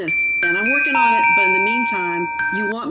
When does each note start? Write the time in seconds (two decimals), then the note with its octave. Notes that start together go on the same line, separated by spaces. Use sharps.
0.08 D7
0.43 G6
0.66 D#7
0.95 A#5
1.24 D7
2.39 G6